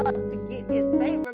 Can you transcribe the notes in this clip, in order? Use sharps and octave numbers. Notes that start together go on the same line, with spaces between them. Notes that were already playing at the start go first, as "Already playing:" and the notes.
Already playing: G#1 G2 G3 G#4 B4
C#4
D#4